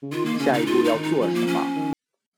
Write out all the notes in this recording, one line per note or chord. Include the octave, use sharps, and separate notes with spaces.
C#3
D#3 F4
A#3
D#3
C#3 C#4
D#4
G#2 F4
D#4
D#3
D#4
F3 C#4
A#3
C#4
D#3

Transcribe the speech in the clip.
下一步要做什么？